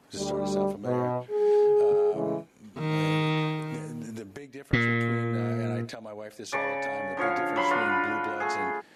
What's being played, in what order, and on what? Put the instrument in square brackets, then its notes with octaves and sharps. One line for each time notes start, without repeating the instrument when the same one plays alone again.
[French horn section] D2 G3
B2
G#4
A2 C#3 E3 G#3
[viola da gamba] D#3
[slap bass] A#2
[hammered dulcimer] C#3 D5 A5 C#6
D3 F3 C#5 F5
F#3 B5 C6
D4 F4 F#4 B4
A3 G#4